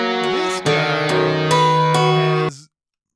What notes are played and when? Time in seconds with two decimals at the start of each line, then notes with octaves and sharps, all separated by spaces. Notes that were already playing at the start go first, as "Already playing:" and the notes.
Already playing: F#3 A#3
0.24 F#2
0.66 D3 D#3
1.09 F#2
1.51 B4
1.94 F#4